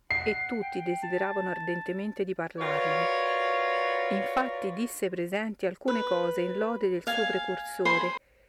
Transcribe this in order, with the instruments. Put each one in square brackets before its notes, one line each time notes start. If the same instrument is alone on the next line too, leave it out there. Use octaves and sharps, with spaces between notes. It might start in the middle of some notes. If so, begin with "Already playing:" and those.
[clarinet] F#5 [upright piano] C7
[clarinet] G5
A5
[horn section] F4 F#4 A#4 B4 C#5 D5
[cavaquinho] B4
F5 G#5
C5 G#5 B5 C6